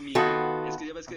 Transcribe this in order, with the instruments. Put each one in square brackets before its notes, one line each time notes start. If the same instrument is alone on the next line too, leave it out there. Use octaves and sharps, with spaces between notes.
[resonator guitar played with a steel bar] D#3 B3 F4 F#4 A4